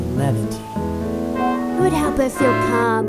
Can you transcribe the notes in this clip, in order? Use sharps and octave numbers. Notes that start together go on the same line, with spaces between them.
G#4 A5
E2
E3 F#3 F#4 C5
E3 B3 F#4
F#1 B4 D5 A#5
A#3 F4 C5 E5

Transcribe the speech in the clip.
levity. It would help her feel calm,